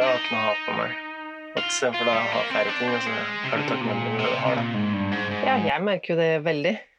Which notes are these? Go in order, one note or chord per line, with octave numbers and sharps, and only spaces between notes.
D4
D#4
F4
F4
G3
A#3
C4
D4
C4
G#3
C3
D3
C3
A#2
C3
C3
A#2
G#2
G2
G#2
G#2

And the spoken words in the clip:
'Jeg har ikke noe å ha på meg'. At Istedenfor å ha færre ting, altså, så er du takknemlig med det du har, da. Ja, jeg merker jo det veldig.